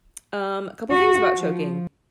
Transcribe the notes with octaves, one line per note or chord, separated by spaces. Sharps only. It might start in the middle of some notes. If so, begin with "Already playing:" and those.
F#4
F3